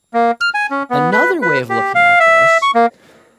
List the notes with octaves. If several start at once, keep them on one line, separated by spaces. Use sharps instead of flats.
A#3
F6
G#5
C#4
B3
B4
B4
G4
F5
E5
C#6
A#3